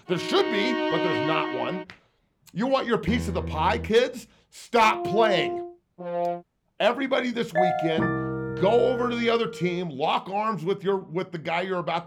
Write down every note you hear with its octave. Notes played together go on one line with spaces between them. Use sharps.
D#4 F#4
E2
F4
F3
D#5 F5 F#5
C2 A#4 D6 A6